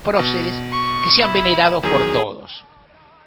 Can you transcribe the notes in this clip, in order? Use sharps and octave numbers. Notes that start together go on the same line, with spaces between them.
B2
C#6
E4
E2 D#3 F#3 G#4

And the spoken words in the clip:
próceres que sean venerados por todos.